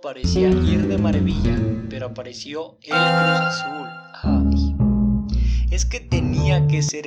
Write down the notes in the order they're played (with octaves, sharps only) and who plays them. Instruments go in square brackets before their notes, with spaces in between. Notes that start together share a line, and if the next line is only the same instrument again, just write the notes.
[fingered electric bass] F2
F#3
E2
G#2
G2
G#2
F#2
E1
A#2
A2
[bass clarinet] E3 [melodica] C4 F5 [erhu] F6
[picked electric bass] D1 G#3 C#4
A#1 B2 G#3
A#1
F#1 D#2 B2
D3